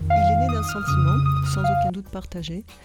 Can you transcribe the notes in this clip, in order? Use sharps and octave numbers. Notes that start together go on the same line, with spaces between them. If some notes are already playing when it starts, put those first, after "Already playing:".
Already playing: F2 D#3
F5
D#6
F6
F2 C#3 D#6
D#6
D#6
F6
F5